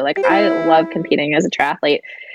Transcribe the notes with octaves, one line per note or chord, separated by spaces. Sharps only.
G4
C5
E4